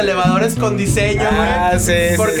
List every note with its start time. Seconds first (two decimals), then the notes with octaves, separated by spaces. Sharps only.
0.25 E3 A3 B3
0.56 B2
0.85 G1 C2 A2 C#3
1.30 F1 C#2 G#3
1.72 G1 F#2 A2
2.08 F#2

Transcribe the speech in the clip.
elevadores con diseño, güey. Ah, sí, sí, porque